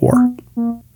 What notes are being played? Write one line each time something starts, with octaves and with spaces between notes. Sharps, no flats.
B3
A#3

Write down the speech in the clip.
war.